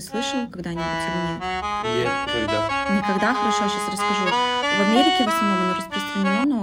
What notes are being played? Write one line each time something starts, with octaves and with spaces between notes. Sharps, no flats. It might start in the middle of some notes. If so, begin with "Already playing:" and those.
C#4
E3 E4
F#3 F#4
G#3 G#4
A3 A4
C#4 C#5
D4 D5
E4 E5
C#4 C#5
C#4 C#5
G#3 G#4
G#3 G#4
G#3 G#4
G#3 G#4
C#5
B3 B4
D4 D5
F#4 F#5
E4 E5
D4 D5
C#4 C#5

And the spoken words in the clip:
слышал когда-нибудь или нет? Нет, никогда. Никогда, хорошо, сейчас расскажу. В Америке в основном оно распространено, но